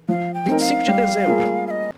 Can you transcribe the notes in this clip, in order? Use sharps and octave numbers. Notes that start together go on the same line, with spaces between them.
F3 F5
G5
C4 D#4 A#4
F5
G3
A#3 F4 G#4
F5
D#5